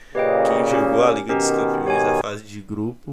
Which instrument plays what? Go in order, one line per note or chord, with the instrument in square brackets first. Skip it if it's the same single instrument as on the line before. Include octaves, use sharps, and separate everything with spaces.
[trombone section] A#2 C#3 [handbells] G4 B4 D#5 G5
[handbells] C#4 G4 A#4
[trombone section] B2 D#3 [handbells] C#4 G4 A#4
[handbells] G4 C#5 G#5